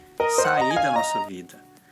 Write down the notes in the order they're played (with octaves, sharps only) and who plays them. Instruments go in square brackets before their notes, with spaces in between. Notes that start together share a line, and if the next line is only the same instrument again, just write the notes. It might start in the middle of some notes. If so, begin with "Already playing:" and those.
[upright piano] A#4 [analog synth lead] D#5
[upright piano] C5
[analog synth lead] F#5
[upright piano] D#5 [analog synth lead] A#5
[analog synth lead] G#5
[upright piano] F5
[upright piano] D#5 [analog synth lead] A#5